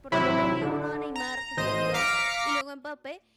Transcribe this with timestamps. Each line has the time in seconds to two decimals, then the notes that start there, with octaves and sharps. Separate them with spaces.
0.12 A1 C3 F#3 E4
0.61 D3
1.16 A#5
1.57 A1 C5 D#5 D#7
1.94 F5 A#5 D6 F6 B6 C#7